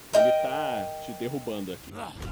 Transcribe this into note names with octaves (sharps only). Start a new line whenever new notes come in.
A#4 D#5 G5